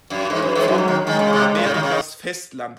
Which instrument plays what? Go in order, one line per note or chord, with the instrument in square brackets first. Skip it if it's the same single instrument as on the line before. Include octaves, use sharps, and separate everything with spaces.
[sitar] F#2
[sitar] G#2 [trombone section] E3
[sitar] F#2
G#2
[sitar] F#2 [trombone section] F#3
[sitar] G#2
D#3
[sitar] D#3 [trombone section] G#3
[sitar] C#3
C3
A2
C#3
D#3
C#3